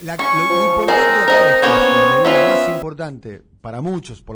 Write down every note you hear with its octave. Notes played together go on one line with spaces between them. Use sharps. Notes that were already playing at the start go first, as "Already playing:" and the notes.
C#4 C#6
F3
C4 D#4 G#4 A#4 G#5
C4 A#4 D#5
A#3 B3 C#4 C#5
B3 C#4 F4 E5